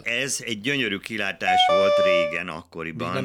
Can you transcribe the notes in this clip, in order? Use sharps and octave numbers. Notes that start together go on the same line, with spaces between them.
F#5
D5